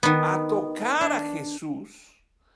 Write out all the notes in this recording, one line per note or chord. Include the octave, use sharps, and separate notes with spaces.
D#3 B3
D4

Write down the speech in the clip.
a tocar a Jesús